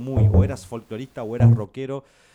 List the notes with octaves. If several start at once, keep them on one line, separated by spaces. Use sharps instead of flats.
G#2
F#2
A#2